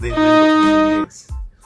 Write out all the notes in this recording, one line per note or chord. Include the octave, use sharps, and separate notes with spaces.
D#4 D#5